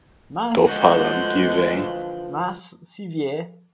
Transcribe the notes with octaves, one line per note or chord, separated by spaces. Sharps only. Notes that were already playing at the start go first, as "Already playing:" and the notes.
D3 E3 F3 G#3 A3 F#4 F#6 G6